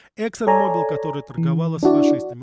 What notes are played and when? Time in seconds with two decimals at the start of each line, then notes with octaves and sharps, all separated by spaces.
0.47 A4 C#5 D5 G#5 A#5
1.38 E3
1.83 D4 E4 F#4 D5